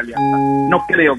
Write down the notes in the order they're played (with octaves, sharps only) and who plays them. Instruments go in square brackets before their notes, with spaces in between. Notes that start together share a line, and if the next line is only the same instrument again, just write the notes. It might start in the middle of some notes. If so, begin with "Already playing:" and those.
[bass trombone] C#3 [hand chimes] G#5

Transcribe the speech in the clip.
Alianza. No creo